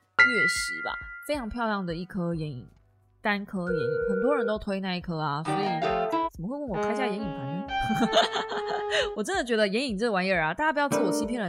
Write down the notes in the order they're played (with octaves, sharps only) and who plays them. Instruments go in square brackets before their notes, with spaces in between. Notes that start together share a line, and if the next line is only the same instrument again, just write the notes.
[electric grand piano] F6 B6 C7
[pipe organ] A#4 B4
[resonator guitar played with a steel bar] F#2 D#3 G4 D5
A#3 D#5 G5
F3 A3 F4 G4 C#5 F5
E4 E5
[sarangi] G#3
C#4
G5
A4
G#4
[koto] G3 [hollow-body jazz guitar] A3 B4 [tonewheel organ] D4 [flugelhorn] A#4